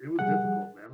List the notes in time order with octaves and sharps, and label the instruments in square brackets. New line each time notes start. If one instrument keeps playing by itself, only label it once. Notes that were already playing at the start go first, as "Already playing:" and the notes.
[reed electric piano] F3 G3 G#4 F#5